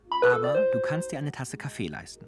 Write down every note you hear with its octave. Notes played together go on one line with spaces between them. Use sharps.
B5
B4
A4
D5
C5